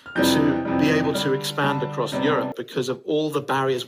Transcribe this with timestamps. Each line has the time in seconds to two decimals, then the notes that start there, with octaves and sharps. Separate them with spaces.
0.06 F6
0.15 F2 C3 E3 G3 D4 G6
0.65 F2 C3 E3 G3 D4
1.14 D3 G3 D4 F6
1.62 D3 G3 D4 A5
2.12 C3 G3 B3 D4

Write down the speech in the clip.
to be able to expand across Europe because of all the barriers.